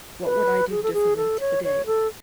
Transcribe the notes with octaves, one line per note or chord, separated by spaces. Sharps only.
B4
G#4
A4
G#4
A4
C#5
C#5
A4